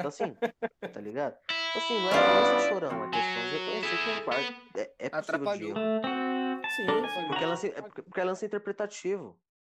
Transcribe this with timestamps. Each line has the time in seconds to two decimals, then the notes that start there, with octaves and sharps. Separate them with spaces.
1.50 E4
2.11 G2 B3 C#4 F4 D5
2.89 F3 C4 F#4
3.13 F#3 G#5
3.83 E4 G#4 A4
4.32 B3
5.76 A3
6.04 C4 F#4
6.64 A5
6.88 D4 A4 A#4
7.04 G#5
7.32 F#4 A#5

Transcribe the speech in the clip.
Então, assim, tá ligado? Então, assim, não é, não é ser chorão, é questão de reconhecer que o VAR é, é possível de erro. Sim, sim. Porque é lance, é porque é lance interpretativo.